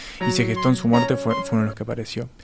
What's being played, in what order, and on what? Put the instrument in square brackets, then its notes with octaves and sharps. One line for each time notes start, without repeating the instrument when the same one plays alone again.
[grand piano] F#3 [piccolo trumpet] A#5
[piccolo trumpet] C6
[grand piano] C#4 [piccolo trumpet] A#5
[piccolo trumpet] C6